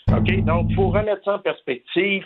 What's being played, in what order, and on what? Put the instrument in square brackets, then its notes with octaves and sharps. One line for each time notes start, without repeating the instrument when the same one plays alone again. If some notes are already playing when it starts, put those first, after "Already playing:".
[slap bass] E1 G#2 E3 A3